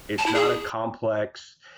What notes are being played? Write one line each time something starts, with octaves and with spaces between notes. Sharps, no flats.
A5
E4
G#4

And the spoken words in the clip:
It's not a complex